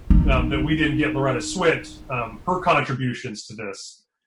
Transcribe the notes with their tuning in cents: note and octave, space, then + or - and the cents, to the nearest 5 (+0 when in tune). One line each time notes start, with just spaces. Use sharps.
D#4 -20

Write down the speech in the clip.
um, that we didn't get Loretta Swit um, her contributions to this.